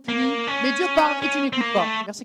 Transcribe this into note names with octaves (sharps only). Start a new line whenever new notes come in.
A#3
C#4
C#4
C4
A#3
A3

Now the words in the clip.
punit, mais Dieu parle et tu n'écoutes pas. Verset